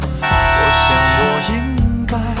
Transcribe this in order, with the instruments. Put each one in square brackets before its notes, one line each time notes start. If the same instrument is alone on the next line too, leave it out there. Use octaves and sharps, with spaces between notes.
[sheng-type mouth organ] E5 F#5 G5 A5 A#5 C#6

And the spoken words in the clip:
我想我应该